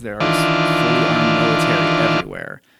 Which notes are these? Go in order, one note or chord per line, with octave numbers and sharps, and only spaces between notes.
D#3 E3 D4 F4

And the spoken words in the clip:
There's fully armed military everywhere.